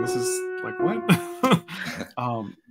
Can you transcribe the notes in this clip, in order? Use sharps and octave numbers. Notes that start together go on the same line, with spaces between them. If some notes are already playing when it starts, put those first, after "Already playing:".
Already playing: F#4
F4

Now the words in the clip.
this is like what? um,